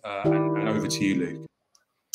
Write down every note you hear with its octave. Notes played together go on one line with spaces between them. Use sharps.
D#3 E4 G4 D5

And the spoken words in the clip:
Uh, and, and over to you, Luke.